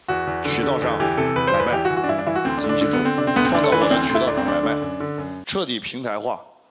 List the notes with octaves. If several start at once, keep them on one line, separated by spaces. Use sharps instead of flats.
E2 F#4
E2
D3
D3
E2
E3 G4
C3 A4
E2 B4
C5
E2
B4
E3 G4
F#4
E3
F#4
D4
G2 E4
D4
E3 E4
F#4
D2 C4
D4
D3
D4
D3 D4
B3
D3
C4
C3 D4
C4
D2 B3
C4
D2 D4
A4
E3 B4
D4
D2 C4
C4
D2
E4
D2 D4
C4
D2 D4
D3
F#2
D3
F#2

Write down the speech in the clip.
渠道上来卖，听清楚，放到我的渠道上来卖，彻底平台化，